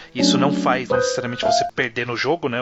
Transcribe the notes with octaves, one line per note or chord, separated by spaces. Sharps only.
F#3 A3 C#4 D4
B4 C5 D#6 F#6 G6
E5 F5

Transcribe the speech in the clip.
Isso não faz necessariamente você perder no jogo, né?